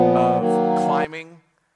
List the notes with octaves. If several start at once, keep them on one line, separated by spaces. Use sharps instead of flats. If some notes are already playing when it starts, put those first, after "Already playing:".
Already playing: A#2 F3 B3
D#3 F#3 A#3